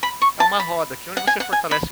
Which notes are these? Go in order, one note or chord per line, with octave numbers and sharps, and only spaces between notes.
B5
C#6
A5
B5
F#5
G#5
F#5
G#5
B5